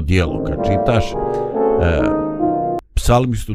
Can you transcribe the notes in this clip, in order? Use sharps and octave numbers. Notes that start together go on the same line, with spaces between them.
A1 D#3 C4
A2 G3 A3 A#3 F4
B2 D3 G3 G4 G#4 A#4
A3 C4 C#4 F#4 G#4 A4
D#2 C#3 G#3 D#4
F#2 B2 D#3 F4